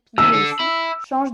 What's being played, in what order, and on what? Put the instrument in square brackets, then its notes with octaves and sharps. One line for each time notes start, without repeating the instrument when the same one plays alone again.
[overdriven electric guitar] D#2 C3 [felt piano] E6
[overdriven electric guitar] D4 A4
E5 B5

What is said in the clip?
pilier aussi change